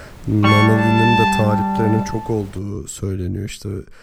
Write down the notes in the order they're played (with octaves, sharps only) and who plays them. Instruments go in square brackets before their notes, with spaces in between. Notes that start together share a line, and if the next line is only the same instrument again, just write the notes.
[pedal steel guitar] G3 D4 [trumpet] C#6
[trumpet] A5
A5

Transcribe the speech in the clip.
Nanali'nin de taliplerinin çok olduğu söyleniyor işte